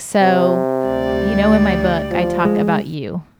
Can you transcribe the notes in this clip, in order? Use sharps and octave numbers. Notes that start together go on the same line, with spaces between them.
C3
D2 G3 D5
F3
G#3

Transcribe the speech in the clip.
So, you know, in my book, I talk about you